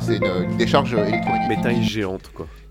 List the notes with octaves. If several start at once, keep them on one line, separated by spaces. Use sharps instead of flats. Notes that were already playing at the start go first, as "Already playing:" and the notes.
Already playing: A#2 F3
F4
C5
A2 F3
A2 F3 D#5
F5
G5
A2 F3